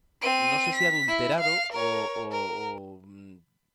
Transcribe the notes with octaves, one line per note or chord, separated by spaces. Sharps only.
C4 D#7
B6
E4
F5
A#4 C#5
A#4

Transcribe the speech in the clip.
no sé si adulterado o, mm,